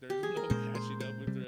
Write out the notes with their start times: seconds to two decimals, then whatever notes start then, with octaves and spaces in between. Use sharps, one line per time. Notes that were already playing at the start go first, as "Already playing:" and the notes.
0.10 G4
0.23 G#4
0.37 A#4
0.50 A#2 G#3 C#4 C5
0.75 C5
1.00 C5
1.27 C3 G3